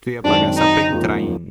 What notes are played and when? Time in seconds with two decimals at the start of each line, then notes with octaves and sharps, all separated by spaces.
0.23 G#1 F#2 D#3 G#3 C4 D4
0.58 D#4
0.92 E1 D#2 C#3 F3